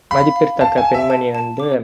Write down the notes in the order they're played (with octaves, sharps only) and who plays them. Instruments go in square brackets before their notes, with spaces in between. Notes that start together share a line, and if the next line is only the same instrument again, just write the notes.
[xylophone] F5 [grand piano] B5
[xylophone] F5
[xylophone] F5 [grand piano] A5
[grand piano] G#5
[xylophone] A5
[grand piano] E5
[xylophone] A5
A5
D6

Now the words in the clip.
மதிப்பிற்தக்க பெண்மணி வந்து